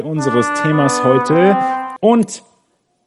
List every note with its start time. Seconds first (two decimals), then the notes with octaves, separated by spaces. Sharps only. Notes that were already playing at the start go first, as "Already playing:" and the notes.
0.18 D4
0.73 B3
1.28 C4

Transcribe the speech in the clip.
unseres Themas heute. Und